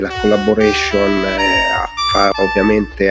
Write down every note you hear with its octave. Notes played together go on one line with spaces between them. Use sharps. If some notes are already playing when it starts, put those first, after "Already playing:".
F#4
G4
E4
A#5
D6
A5